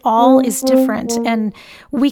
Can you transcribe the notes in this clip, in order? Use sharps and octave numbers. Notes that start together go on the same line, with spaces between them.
C4
C4
A#3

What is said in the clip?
all is different. And we